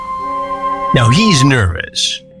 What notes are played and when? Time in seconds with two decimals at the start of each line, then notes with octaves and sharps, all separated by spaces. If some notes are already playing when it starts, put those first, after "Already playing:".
Already playing: C6
0.18 C#4 G4 C#5
1.10 F4 C5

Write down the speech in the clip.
Now he's nervous.